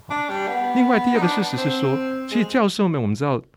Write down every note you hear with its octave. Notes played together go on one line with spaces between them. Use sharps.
D4
G3
B3
D#4
D4
C4
G#3